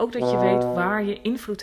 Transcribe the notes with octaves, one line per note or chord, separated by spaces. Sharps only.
B2